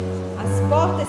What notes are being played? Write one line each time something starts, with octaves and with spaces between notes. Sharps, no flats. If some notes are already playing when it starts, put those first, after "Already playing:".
Already playing: F#2
G2